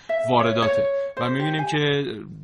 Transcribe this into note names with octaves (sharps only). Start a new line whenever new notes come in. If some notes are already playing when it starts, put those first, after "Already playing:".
E5
C#5
C#5
C5
G4
G#5